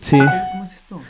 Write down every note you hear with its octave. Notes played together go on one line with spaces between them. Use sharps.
G#5
F#6
F#5